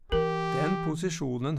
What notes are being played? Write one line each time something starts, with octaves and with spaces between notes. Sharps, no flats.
E3 G4 A#4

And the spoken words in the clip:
Den posisjonen